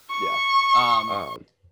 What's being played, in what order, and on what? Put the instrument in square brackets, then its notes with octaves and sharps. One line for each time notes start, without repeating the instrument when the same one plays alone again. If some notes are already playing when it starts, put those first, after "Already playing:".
[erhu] C#6